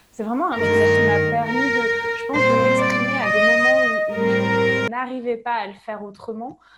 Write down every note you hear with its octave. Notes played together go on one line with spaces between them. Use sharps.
G2 D#3 A3 A#4
A#4
A#2 G3 C4 C5
D5
D#5
A2 G3 C4 A#4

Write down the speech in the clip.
C'est vraiment un truc qui m'a permis de, je pense, de m'exprimer à des moments où, je n'arrivais pas à le faire autrement